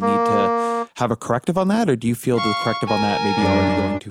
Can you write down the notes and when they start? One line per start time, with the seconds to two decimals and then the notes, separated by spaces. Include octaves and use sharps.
0.02 A#3
2.36 F5 C#6
2.87 A#4 G#5
3.37 F#2 D4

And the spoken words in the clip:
need to have a corrective on that? Or do you feel that the corrective on that may be already going too